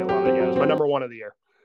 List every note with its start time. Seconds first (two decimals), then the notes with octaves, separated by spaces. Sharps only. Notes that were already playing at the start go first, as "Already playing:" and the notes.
Already playing: F#3 C4
0.09 G4
0.25 C4
0.40 F#3
0.56 C4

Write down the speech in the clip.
I love it. Yeah it was my number one of the year.